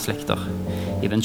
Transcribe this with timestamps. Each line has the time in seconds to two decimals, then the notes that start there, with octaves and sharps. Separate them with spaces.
0.08 D3
0.28 F#1
0.47 F#1
0.67 F#1
0.86 G2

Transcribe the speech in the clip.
slekter. I den